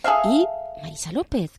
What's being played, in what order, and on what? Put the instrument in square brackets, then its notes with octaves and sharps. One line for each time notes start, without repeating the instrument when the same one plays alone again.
[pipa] G#4 A4 E5 F5